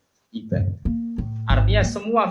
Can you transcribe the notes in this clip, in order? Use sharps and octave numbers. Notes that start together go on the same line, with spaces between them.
A#3
A2
G#1
A#3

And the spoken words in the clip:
ibadah. Artinya semua